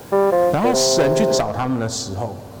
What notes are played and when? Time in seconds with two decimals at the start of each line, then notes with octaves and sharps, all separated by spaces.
0.12 G3
0.32 F3
0.64 A#2
0.73 C3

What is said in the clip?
然后神去找他们的时候，